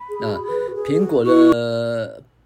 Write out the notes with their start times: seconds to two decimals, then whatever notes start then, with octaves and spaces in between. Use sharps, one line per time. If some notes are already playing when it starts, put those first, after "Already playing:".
Already playing: B5
0.09 G#4
0.22 F#4
0.36 G#4
0.48 B4
0.68 F#4
0.75 G#4
0.93 G#4
1.00 F#4
1.26 E4 C#6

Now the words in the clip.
那苹果的